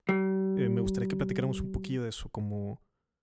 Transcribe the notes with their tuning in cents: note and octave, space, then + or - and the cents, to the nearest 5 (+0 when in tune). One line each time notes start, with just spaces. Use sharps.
G3 -40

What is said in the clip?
Eh, me gustaría que platicáramos un poquillo de eso, como